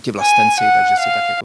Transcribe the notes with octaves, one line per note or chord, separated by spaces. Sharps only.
G#5
F#5
F5